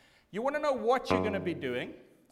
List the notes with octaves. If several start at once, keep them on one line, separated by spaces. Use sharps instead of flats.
F#2